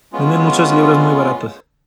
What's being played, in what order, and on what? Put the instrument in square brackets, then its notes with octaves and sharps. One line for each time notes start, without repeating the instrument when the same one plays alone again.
[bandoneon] G#3 B3 C#4 F4